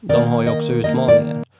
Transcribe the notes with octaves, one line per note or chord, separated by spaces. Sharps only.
D#3 A#3 D5
D#5
D#3 A#3 D#5
D5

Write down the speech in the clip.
De har ju också utmaningar